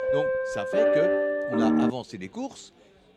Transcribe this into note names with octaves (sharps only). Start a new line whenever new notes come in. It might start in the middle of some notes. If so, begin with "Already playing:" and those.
Already playing: C5
D4 G4 D5
A#3 D#4 G4